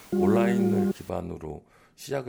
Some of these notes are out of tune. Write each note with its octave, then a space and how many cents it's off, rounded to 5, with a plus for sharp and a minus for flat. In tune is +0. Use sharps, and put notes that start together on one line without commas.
G3 +0 F4 +40